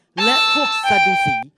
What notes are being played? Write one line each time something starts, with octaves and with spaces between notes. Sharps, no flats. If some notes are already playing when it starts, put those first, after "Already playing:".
A5 E6
G5 D7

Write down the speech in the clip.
และพวกซาดูสี